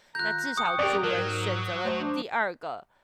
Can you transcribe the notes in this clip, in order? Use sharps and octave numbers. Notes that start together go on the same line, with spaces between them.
D#3 F4 A#5 F#6 G6
G5 C#6 D#6
F#2 G4 A#4 D5
G#2 F#3 A#4
A3 C5
D4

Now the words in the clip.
那至少主人选择了第二个，